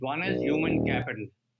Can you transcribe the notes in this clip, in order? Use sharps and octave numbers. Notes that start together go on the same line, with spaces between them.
B1
D#1